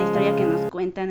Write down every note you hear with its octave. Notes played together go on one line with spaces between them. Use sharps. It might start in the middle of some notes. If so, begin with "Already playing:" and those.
Already playing: C#3 F3 G#3
C#3
C#3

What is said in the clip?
historia que nos cuentan